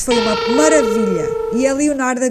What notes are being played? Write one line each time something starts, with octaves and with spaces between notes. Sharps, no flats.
A4 A#4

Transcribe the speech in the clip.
foi uma maravilha e a Leonarda